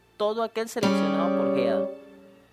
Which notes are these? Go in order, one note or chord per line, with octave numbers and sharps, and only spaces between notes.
G3 C#4 G4 G#4 C#5 D5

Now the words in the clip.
todo aquel seleccionado por Head.